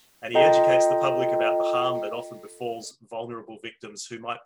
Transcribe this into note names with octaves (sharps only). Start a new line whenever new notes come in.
F4 A4 D#5 G5 A#5